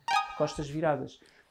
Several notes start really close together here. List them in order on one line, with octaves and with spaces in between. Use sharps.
A#5 G5 G#5 D#6